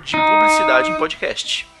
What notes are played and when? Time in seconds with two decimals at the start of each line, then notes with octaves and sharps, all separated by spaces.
0.14 D#4